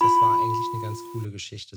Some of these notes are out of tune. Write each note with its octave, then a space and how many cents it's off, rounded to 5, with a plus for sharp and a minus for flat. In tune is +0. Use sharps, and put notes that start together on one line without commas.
F4 -10 B5 +5